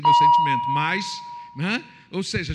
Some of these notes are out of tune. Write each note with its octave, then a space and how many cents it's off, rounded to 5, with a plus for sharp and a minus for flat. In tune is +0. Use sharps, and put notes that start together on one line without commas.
A#5 +45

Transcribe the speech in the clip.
o meu sentimento. Mas, né? ou seja,